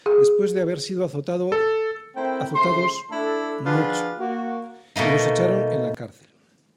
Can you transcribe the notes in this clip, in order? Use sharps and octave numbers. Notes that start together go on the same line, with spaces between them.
G#4
A4
A3 C4 E4 A#4 C5 G5
C#3 A3 C5 C6
A3 D4 E4 A4
F3 D4 F4 F#4 G#4 B4
A#3 F#4
B2 A3 A#3 D#4